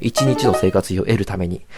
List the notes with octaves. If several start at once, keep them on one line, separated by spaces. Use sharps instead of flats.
D#5
D4
A4
F#4
D#5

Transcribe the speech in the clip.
1日の生活費を得るために。